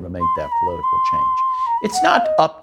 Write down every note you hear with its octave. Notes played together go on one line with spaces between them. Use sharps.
C6
B5
A#5
B5
C6
A#5
B5
F#5
F5
D#5